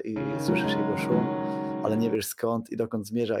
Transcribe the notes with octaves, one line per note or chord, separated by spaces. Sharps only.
C#3
D#3
F#3
G#3
D#3
F#3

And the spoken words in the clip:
i słyszysz jego szum ale nie wiesz skąd i dokąd zmierza.